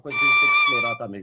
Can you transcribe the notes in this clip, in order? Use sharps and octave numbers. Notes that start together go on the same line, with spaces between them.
D6